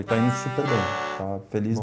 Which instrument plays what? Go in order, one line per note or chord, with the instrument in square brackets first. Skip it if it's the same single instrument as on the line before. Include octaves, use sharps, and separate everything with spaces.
[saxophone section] G3
D2 F#3 D4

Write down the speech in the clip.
E tá indo super bem. Tá feliz Bom.